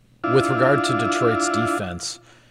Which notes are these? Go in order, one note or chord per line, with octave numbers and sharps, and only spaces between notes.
D4 E4 F4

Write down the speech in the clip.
With regard to Detroit's defense,